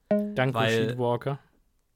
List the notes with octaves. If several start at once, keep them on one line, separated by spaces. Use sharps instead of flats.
G#3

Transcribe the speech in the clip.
Danke, Weil- Sheet Walker.